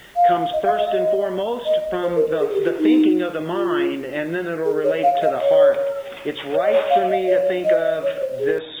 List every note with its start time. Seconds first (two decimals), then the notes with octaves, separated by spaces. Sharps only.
0.16 F5
0.53 D#5
0.65 F5
0.79 D#5
0.90 D#5
1.66 D#5
2.03 C5
2.16 A#4
2.40 G#4
2.53 G4
2.65 F4
2.78 D#4
3.53 F4
4.65 G#4
4.84 C#5
5.03 F5
5.22 D#5
5.41 C#5
6.53 C#5
6.63 D#5
6.73 C#5
6.90 F5
7.08 D#5
7.27 C#5
7.64 D#5
8.03 C#5
8.21 C5
8.39 G#4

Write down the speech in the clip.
comes first and foremost from the, the thinking of the mind, and then it'll relate to the heart. It's right for me to think of this